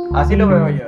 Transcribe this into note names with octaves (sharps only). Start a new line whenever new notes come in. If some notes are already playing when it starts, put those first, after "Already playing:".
Already playing: F4
D2
G3
D3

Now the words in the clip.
Así lo veo yo.